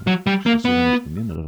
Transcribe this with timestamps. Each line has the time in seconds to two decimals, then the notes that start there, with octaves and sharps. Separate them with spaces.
0.07 F#3
0.27 G3
0.46 A#3
0.65 B3